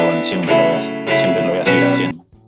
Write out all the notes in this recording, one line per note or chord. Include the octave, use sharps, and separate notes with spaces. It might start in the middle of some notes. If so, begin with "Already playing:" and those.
Already playing: E3 B3 D4 A4
C#3 F#3 A3 E4
C#3 F#3 A3 E4
B2 F#3 C#4 F#4 B4